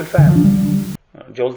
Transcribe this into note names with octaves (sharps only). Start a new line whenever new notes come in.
D3
F3
D4
G3